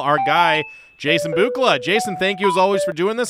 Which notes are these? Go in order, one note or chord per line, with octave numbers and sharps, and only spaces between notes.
G5
A5
E7
D5
B4
F#5
B5
E7
D5